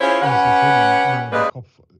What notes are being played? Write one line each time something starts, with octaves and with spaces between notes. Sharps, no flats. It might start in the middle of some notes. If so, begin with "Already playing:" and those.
C#4 E4 F4 G#4 C5 C#5
C#4 G4 B4 F#5
C#3 G3 G#3 A#3 B4